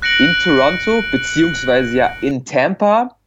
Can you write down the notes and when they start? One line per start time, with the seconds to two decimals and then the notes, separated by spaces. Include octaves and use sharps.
0.02 F#6 A#6 C#7 D7 F#7